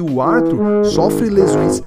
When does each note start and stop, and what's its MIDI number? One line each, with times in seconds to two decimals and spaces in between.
0.24 0.51 52
0.58 0.89 56
0.90 1.18 32
1.35 1.72 32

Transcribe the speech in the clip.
o Arthur sofre lesões